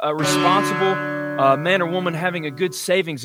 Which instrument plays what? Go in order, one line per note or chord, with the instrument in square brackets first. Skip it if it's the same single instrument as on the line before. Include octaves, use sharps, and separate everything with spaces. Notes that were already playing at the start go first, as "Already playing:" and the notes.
[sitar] D3 F#3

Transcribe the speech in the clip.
a responsible uh, man or woman having a good savings